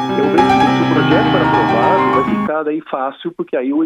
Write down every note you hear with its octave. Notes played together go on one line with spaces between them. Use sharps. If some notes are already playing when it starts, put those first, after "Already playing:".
Already playing: C3 G#5
G3
G3
C3 G#5
G3 G5
G#5
C3
C3
D#3
D#2
D#3
D#3 A#5
D#2 G#5
G3 G5
G3 A#5
C4 C6
D#2 C#6
G#3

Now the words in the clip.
Eu vejo o seguinte: se o projeto for aprovado, vai ficar daí fácil, porque aí,